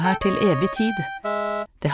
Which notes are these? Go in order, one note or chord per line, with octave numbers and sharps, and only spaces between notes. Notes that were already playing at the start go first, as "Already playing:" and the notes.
A4 G5
C#5 D#5
G5
G#3 E5